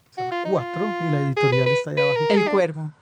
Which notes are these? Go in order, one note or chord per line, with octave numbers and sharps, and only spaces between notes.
F#4
F4
D#4
F4
G#4
B4
B4
B4
A#4
G#4
D4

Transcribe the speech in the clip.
Se llama Cuatro y la editorial está allá abajo. El Cuervo.